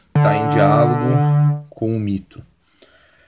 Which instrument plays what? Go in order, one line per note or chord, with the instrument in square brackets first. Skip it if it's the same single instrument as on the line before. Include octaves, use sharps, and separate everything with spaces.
[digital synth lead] D3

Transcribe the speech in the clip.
está em diálogo com o mito.